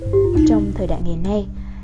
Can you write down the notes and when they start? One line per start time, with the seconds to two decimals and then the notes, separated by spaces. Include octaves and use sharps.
0.02 C5
0.13 G4
0.25 F4
0.36 D#4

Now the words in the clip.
Trong thời đại ngày nay,